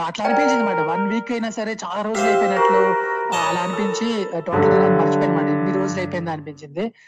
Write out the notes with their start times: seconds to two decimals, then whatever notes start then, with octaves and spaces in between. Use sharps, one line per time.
0.25 A#4 D5 G5 A#5
2.15 G4 C5 E5 F5
2.56 F#4 A#4 B4
3.32 C#5 D#5 A5
3.73 A4
4.52 G2 D3 F#3